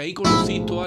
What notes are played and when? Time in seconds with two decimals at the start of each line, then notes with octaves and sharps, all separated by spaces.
0.25 B1 A2 F3 G#3 E4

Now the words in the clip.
ahí conocí toda